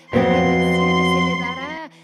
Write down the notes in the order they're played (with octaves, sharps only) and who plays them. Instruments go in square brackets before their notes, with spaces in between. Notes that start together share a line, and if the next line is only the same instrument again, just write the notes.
[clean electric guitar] F2 [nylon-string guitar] F#3 B3 C4 [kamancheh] C6